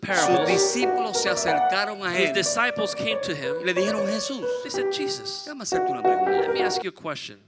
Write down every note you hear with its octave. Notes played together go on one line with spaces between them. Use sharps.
G5
F#5
D5
C#5
A#4
G4
F#4
A#4
D5
E5
F#5
E5
D5
D5
C#5
B4
C#5
D5
C#5
B4
G4
F#4
F#4
G4
A#4
A#4
F#4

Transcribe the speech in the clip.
parables, discípulos se acercaron a his él disciples came to him. le dijeron, Jesús, They said, Jesus, déjame hacerte una pregunta. let me ask you a question.